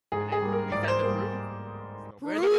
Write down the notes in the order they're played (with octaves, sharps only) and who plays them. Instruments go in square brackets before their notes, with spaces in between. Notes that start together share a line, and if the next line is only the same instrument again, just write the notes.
[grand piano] G#2 G#4
G#4
G3 A#3
A#4
G#2 D5
C5
G3 A#3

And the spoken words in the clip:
and then we send the proof. Where's the Proof?